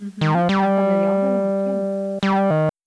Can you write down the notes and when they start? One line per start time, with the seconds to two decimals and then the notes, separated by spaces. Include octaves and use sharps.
0.21 D#3
0.35 F3
0.49 G3
2.23 G3
2.51 D#3